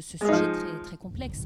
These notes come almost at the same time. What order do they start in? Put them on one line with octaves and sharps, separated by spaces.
G#3 G#4 D#4 F3